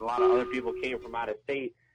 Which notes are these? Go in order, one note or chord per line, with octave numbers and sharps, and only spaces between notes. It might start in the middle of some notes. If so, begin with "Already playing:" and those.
F#4